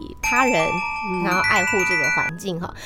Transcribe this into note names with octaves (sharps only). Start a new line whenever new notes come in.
A5 D7
E7
A5
E7
D6
A5
A5
A5
F#6 D7
B6
F#6
E7
B5 E7
D7
B5
B6
F#6 D7